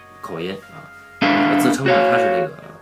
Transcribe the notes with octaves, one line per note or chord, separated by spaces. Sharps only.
B3 D4 A4 E5 F5
F#4 C#5 F5